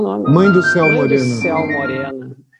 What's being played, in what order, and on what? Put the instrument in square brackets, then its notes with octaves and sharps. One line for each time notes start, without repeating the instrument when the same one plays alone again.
[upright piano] G1 F2 D#3 A#3 D#4 [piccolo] D#6
[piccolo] F6
G6
D7
D7
[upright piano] G1 F2 D#3 A3 D4 [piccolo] D7
[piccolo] C7
A#6
F6